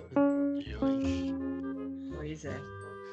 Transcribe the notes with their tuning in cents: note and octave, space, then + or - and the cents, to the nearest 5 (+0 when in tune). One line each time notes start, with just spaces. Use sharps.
C#4 +35
C#4 -40